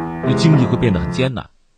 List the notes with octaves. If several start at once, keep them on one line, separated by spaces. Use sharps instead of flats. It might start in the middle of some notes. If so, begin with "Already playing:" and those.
Already playing: E2
C3 E3 G#3
F2